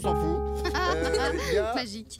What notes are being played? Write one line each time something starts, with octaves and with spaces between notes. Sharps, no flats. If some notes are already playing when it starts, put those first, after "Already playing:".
C#2 G#4 G5